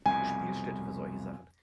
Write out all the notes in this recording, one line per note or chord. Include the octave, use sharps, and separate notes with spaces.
C2 F2 B2 G#5